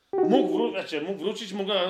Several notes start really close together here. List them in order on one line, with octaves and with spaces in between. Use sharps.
G4 F#4 D#4